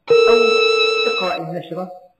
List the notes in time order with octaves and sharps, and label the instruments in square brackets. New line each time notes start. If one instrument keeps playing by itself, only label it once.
[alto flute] A4 [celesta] A#4 [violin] E6